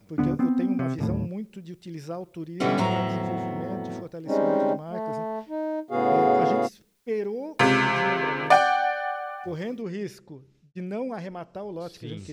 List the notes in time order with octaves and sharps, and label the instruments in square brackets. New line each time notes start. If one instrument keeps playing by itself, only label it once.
[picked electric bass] D#1 D3 B3 D4
B3 C4
C3
D1 D#2 A2
[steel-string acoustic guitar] B2 D3 E3 G3 B3 C#4
F2 A2 F#3 B3 C5 A#5
[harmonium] G3 G#3 C4 C#4 D#4
A3
D#4
A2 C#3 B3 F#4 G#4 F5
[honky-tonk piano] C#2 C3
D5 F#5 G5